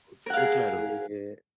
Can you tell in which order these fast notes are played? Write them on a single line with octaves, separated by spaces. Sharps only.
A#4 F#5 F5 G#4